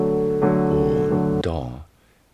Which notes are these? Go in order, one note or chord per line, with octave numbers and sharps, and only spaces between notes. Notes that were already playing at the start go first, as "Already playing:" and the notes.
Already playing: D3 F#3 A3
D3 F#3 A3
D3 F#3 A3